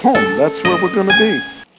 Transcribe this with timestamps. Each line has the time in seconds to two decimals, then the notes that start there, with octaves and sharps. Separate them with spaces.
0.15 A4
0.65 D#5
1.10 G#5